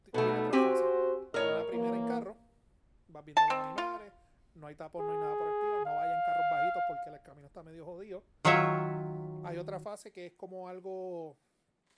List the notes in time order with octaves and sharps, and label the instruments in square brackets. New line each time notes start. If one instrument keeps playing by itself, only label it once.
[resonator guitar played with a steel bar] B2 A3 [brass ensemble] B3 D#4 A4
[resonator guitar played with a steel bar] C4 G4 G#5 [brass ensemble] F#4 C5
[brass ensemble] A2 D#5 [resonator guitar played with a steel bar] A#4 C#5
[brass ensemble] E3 A#3
[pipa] A5
C4
F4
[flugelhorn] G#4
F5
[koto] D#3 F#3 F4 C#5 E5